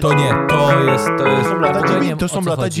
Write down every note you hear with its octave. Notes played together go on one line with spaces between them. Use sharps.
C#5
E2 G#4 B4
C#3 E3
E2 B4 D5
C#3 E3
G#2 A4 C#5
E3
G#2 G#4 B4
E3
F#2 F#4 A4
C#3 E3